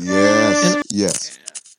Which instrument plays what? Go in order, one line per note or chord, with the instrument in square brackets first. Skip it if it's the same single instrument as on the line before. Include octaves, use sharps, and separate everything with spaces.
[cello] D4 D5